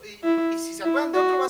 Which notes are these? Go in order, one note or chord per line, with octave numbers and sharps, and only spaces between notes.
E4
E4
F#4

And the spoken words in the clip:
Y, y si se acuerdan de otro va a